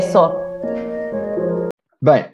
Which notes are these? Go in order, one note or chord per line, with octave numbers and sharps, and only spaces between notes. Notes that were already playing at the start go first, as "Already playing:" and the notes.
Already playing: F3 C#5
C#5
A#3 D#5
D#5
G#3 C#5
D#5
F3 C#5
A#4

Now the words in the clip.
só. Bem,